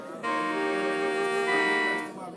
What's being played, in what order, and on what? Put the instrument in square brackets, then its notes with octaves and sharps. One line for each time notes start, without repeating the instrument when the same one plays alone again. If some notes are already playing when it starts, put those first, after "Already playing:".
[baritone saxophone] A#3 [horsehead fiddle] D#4 C#5 [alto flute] C6
[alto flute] G4
[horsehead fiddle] D#4 F#4 [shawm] B5